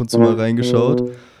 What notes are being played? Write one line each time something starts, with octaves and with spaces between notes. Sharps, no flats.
A#2
B2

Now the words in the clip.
und zu mal reingeschaut.